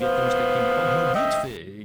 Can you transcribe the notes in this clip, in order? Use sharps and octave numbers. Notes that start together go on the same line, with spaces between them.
B3 C5 F5
D#5 E5 G5